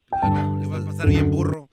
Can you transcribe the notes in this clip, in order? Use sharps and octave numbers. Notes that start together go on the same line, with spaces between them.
G5
G2 D3 A5
F#2 D3